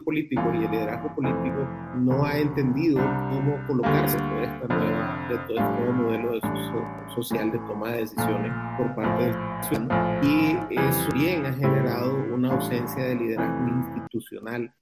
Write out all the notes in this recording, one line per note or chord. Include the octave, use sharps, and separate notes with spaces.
A1 G2 E3 A#3 F4
F1 F2 E3 A3 C4
E1 D2 C3
C2 C3 G3 D4
D2 D3 G3 A#3
F1 F2 D3
A#1 A2 G3 D4 F4
A1 A2 G3 D4
A1 A2 E3 A3
A#1 A#2 A3
A#1 A2 F3
A#1 A2 F3
F2 E3 G3
A2 G3 C4 E4 G4
A1 A2 G3 D4 F4
F1 F2 E3 A3